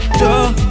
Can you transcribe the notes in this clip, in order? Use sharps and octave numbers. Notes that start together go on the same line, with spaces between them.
A5
B2 G#4 G#5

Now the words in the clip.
ja.